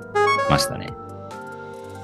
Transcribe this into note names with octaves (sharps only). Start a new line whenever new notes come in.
G#4
C#6
C#5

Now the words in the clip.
ましたね。